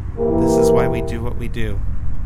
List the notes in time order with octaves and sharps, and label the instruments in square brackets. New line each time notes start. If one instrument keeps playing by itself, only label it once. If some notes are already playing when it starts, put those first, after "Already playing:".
[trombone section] E3 A#3 E4 G4 A#4